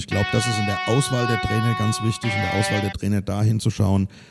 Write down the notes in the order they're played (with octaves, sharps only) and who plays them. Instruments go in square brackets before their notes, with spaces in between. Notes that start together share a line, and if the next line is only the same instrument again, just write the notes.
[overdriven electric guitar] F#4
G3